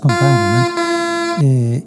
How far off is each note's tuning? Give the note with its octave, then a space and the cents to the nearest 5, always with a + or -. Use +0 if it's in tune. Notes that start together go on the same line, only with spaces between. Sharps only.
F4 -10
F4 -45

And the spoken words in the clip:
contaram, né? É,